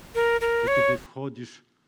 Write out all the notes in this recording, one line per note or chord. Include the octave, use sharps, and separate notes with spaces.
A#4
A#4
C#5